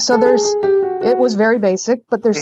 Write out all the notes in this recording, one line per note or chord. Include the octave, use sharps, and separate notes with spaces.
A4
G#4
G#4
G4
F#4
F#4